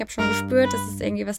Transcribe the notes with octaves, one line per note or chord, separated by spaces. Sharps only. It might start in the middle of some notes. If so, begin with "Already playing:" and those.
G2 A#4
B4